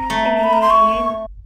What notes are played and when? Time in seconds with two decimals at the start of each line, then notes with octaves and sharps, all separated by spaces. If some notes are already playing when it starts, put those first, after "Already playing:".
Already playing: C4 A#5
0.10 A3
0.36 A#5
0.44 B5
0.53 A#5
0.62 C6
0.70 C#6